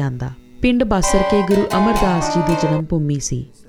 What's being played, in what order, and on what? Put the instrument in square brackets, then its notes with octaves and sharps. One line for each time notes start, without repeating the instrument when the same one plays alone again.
[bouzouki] C#4 D4 [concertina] G5 B5 C6
[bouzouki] D#4 E4
[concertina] G#3 [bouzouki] A3 F4 F5
[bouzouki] D#3 F4 F#4
[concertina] D4 D#4
[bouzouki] D#3 C5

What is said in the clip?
ਆਂਦਾ। ਪਿੰਡ ਬਾਸਰ ਕੇ ਗੁਰੂ ਅਮਰਦਾਸ ਜੀ ਦੀ ਜਨਮ ਭੂਮੀ ਸੀ।